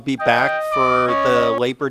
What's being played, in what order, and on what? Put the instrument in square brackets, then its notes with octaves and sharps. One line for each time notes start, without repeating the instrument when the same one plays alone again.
[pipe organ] D#5 [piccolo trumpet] G5
[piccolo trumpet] D6
[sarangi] C#4 [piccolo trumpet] C#5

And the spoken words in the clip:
be back for the Labor